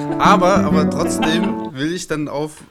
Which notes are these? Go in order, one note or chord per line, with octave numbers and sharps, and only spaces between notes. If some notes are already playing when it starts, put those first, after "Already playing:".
Already playing: D3 D4
E4
F#3 E4
E4
G2 G3
F#3 B3
F#3
E4
A3
A3
A3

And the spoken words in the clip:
Aber, aber trotzdem will ich dann auf,